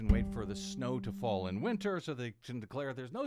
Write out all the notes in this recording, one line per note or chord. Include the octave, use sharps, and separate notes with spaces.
G3